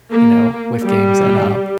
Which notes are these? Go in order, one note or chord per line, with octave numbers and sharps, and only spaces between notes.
A#3
G3